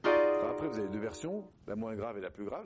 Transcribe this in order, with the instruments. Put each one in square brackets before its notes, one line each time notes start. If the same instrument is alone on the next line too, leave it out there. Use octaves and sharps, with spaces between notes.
[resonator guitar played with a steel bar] D#4 F4 F#4 G#4 D5 D#5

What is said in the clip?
Après, vous avez deux versions, la moins grave et la plus grave.